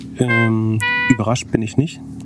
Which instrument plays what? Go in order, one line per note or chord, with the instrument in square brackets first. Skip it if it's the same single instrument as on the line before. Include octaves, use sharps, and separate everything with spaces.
[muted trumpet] C5
B4